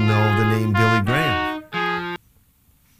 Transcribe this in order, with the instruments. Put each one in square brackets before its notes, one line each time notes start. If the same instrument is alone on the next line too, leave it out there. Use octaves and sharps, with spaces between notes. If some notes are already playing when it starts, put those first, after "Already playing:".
Already playing: [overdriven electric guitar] F4
[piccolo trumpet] G#4
F4
[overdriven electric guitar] D#4 [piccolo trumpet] F#4
[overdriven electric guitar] F3 [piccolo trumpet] G#4